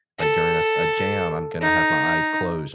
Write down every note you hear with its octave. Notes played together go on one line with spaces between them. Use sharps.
A4
D#4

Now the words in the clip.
like during a, a jam, I'm going to have my eyes closed.